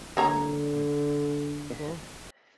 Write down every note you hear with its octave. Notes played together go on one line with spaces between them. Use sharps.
D3 A#3 C#5 A#5